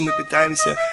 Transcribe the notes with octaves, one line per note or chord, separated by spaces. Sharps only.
D#5
D#5
D#5
E5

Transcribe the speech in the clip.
мы пытаемся